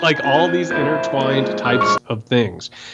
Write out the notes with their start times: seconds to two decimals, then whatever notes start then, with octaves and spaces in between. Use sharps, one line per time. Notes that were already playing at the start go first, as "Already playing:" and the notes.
Already playing: G#6
0.23 F2 C3 F3
0.71 A#2 F3 A#3 E4 G6
1.18 A#2 F3 G#3
1.65 G2 F3 G#3 F6
1.81 C#6